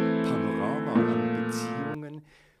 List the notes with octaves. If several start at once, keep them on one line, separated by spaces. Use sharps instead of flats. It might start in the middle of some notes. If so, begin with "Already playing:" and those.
Already playing: E3 A3 C4 E4
A#2 F3 A3